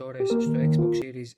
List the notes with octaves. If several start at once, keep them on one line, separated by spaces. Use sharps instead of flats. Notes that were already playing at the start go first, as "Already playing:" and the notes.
G4
A#3 A#4
D#3
D#3
F4